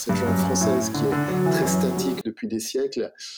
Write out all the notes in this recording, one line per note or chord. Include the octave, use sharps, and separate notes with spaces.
G2
F#2
F#2
A2
D3
D3
F#3
E3
F#2
F#3
G3